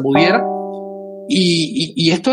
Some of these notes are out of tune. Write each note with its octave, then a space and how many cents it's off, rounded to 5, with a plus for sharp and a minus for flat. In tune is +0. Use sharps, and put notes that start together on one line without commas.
G3 +0 D#4 +0 F#4 +0